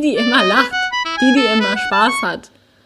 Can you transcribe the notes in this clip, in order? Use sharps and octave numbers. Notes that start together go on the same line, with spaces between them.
D5
D#5
B4
F#5
B5
E4
G#5
A4
B4
F#5
A5
C#6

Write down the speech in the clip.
die immer lacht, die, die immer Spaß hat.